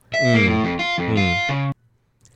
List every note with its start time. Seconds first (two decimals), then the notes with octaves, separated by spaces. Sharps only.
0.14 E5
0.34 A#3
0.47 A2
0.64 F2
0.79 F4
0.98 F2
1.17 F4
1.49 C#3